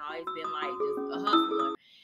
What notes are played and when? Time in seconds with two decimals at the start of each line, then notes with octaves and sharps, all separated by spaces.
0.09 F#4
0.27 F#4 E6
0.44 F#4 D#6
0.62 F#4 D#6
0.80 G#4
0.97 C#4
1.15 C#4
1.27 D#6
1.33 E4 E6
1.51 G#4
1.60 D#6